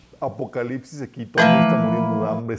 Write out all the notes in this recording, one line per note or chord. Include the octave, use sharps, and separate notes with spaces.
E3 F3 A3 A#3 E4 B4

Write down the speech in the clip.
apocalipsis aquí, todo el mundo está muriendo de hambre.